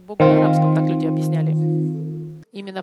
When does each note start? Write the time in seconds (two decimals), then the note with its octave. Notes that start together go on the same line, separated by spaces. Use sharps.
0.20 D#3 C4 F4